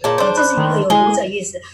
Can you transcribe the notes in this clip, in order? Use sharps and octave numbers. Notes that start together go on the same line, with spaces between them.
A#2 G#4 C#5 A5
D4 C5
B5 F#6
D#3
G#3 E4 G#4 G#5 G7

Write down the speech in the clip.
啊，这是一个有读者意识。